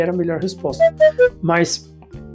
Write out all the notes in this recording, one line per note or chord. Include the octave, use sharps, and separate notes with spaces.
E5
D#5
B4